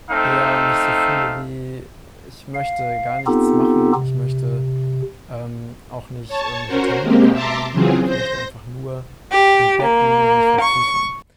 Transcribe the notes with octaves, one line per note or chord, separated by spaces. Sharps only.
A3 C4 D#4 F5
F5
B3 C4 D#4 F4 G4 A4
C3
C#5 A5 C#6
C#4 F#4 A#4 C5
G#3 A#3 C4 G4
E5 A5 A#5 C6 D6
C#3 E3 F#3 C4 F4 G#4
C5 G6 A#6
G4
A#3
C#6